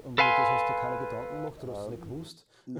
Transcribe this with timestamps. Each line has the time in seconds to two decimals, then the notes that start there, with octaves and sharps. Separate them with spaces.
0.18 A4 B4 F5 G#5 C6